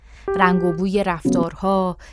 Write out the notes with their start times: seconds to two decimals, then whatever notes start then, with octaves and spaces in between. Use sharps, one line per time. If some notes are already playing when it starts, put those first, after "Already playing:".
0.28 G4
1.25 C#3 F#3 B3